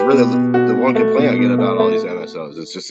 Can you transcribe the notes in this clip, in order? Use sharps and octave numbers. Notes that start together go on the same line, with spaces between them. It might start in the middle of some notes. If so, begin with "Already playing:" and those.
Already playing: G4 B4
B2
B2
B2 F#4
B2
A3
B2
B2
A3
A3